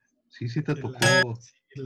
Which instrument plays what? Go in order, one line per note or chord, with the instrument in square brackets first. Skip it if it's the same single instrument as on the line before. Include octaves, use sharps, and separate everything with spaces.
[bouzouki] F#3 [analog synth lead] G#6